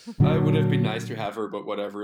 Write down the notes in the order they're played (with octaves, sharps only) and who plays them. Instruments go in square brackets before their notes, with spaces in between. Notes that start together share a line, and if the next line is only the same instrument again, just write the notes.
[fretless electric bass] A#2 D3 F#3